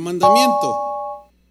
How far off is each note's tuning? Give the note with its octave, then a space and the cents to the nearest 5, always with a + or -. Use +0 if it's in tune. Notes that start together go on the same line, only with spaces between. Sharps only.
D5 +0 G#5 -15 C#6 -5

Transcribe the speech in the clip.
mandamiento,